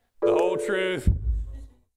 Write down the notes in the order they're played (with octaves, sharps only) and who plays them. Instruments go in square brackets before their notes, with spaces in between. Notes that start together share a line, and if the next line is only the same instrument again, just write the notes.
[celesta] F4 G#4 A4 B4 D5